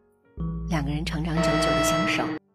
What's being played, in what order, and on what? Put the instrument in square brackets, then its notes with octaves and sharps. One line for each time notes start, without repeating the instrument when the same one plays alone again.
[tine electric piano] A#1 E3
[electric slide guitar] D#4 E4 A#4 [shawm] E5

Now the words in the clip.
两个人长长久久的相守，